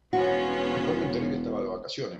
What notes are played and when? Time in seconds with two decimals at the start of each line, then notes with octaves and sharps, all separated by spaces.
0.13 E1 F3 B3 C#4 F#4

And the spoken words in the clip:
Después me enteré que estaba de vacaciones.